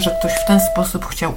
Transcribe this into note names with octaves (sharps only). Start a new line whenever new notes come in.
E5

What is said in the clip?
że ktoś w ten sposób chciał